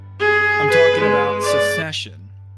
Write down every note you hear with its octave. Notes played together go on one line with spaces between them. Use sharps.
G#4
B4
G#3
D5